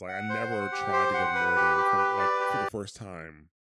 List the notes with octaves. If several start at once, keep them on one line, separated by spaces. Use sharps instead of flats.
F#5
C5
F#5
G4
C5
F#5
B4
G4
G4
B4
D5
G4